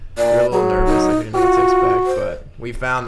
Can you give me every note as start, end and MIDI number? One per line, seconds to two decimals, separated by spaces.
0.18 0.44 46
0.18 0.46 74
0.53 1.10 54
0.53 0.77 68
0.85 1.16 63
1.35 1.93 65
1.35 2.14 66
2.06 2.31 72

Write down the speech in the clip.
we were a little nervous, like we didn't know what to expect, but we found